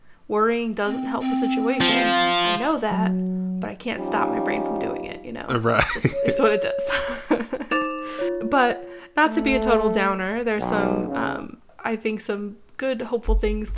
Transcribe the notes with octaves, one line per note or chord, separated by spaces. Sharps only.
C4
C4
F3
F#3
F3 G3 C#4 D#4
C#5
D#4 C5 D6 A6 E7 F7
F4 C#5
A3
B1
C#3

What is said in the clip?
Worrying doesn't help the situation. I know that, but I can't stop my brain from doing it, you know? Right. It's, it's what it does. but not to be a total downer, there's some, um, I think, some good, hopeful things